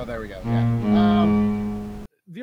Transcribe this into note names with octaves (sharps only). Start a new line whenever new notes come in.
A#2
G#2